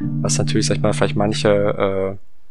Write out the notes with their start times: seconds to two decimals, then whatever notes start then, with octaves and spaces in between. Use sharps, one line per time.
0.01 D3 F#3 A#3 D4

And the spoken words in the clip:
was natürlich, sag ich mal, vielleicht manche